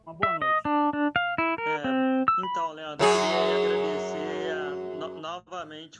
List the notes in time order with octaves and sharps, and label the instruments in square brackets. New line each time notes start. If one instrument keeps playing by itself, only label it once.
[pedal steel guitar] E5
D#5
D4
D4
F5
E4
A#4
C4
E6
B5
[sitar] F#2 F#3 G#4